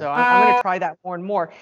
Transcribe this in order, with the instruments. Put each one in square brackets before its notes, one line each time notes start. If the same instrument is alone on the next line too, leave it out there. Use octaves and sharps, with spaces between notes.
[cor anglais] B3